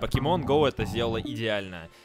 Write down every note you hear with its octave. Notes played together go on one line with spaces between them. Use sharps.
F#1 A#2 B3
C#2 G2 A3
E1 F#2
D4